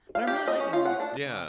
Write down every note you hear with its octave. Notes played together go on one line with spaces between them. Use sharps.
F5
G4
D#5
C#4
F4
F#5
D4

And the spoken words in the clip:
But I'm really liking these. Yeah.